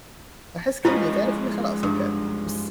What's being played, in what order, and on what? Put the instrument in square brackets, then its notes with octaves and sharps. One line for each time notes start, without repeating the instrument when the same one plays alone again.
[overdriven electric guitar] G#2 F3 [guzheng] C#4 B4 D#5 [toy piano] E4
[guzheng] G2